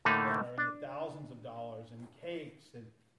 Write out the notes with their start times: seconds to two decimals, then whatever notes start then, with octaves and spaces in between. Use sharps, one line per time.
0.05 A2 D3 A3 A#3 D#4
0.58 D4